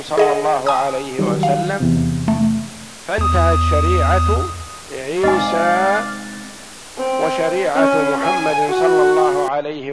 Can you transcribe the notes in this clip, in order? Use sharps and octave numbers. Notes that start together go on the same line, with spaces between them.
G#4 D#5 F#5
G#5 D#6
D#3 F#3 G3
F5
E2 C3
A3
E2 D#6
G#3 C4 D#4 D5 D#5 F5 G#5
C4
C#4
G#5
F#4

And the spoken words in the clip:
صلى الله عليه وسلم فانتهت شريعة عيسى وشريعة محمد صلى الله عليه